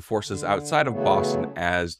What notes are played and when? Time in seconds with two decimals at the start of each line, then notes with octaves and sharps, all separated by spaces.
0.24 D3
0.89 C#3 E3 F#3 A3 B3